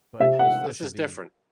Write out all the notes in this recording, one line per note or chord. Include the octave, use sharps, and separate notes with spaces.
C3 E5
F#5